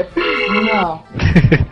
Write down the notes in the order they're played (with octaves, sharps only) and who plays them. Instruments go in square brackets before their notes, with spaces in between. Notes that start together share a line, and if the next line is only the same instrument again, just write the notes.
[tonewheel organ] G#4 B4 C6 C#6 E6 F6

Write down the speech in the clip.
Não.